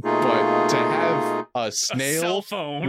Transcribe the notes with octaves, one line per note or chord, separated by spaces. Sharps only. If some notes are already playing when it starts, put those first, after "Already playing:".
B2 A3 A#3 D#4 F4 G#4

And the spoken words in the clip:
but to have a A snail cell phone.